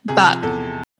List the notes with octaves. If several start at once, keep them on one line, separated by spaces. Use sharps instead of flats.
C3 G#4
F3
E2 A4